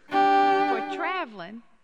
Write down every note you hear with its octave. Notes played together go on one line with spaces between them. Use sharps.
D4 G4